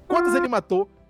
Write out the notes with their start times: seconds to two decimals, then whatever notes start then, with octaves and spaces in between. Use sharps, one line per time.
0.10 F#4
0.15 F4